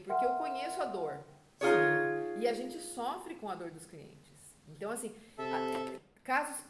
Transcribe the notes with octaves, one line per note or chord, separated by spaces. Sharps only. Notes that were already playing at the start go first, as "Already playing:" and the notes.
A#4 E5 F#5 G5 C6 F6
D#4 F4 G#4 C#5
C3 A4 E5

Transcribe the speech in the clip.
Porque eu conheço a dor. Sim. E a gente sofre com a dor dos clientes. Então, assim, a- casos,